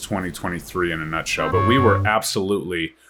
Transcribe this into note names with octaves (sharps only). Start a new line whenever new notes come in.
C4
G2 C#5
G2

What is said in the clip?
2023 in a nutshell. But we were absolutely